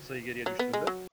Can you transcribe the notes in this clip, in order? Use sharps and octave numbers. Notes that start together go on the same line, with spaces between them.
F#3
B3
G#3
F#3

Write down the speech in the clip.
sayı geriye düştüğünde?